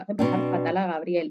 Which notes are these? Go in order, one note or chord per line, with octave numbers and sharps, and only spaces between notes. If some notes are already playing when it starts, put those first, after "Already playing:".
B2 C4 D4